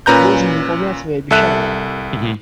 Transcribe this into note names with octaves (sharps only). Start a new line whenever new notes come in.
A#2 C#4 B4 A#5 F#6 G6
C2 A4 E5 F#6